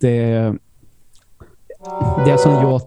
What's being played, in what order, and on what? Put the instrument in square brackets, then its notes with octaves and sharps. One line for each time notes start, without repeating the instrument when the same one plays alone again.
[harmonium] F#3 G3
[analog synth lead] B4
A3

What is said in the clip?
det det som jag